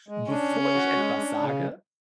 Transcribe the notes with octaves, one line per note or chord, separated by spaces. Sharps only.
G#3
C#4 D4
C#3
F#4
G#3
D4
C#3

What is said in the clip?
bevor ich etwas sage,